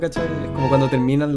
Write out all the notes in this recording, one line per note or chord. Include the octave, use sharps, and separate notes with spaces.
F#2 C#3 G#3 B3 E4
A#4 A5